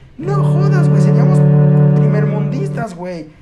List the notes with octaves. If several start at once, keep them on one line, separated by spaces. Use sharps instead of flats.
D3 F#3